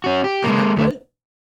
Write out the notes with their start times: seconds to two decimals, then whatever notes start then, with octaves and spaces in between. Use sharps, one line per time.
0.04 C#4 F#4
0.24 G4
0.44 G#3 A#3
0.76 D2 A3